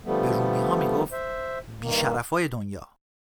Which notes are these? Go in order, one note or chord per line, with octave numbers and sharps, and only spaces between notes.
D3 F3 G3 A3 B3
C5 E5
G2 D#3 A#3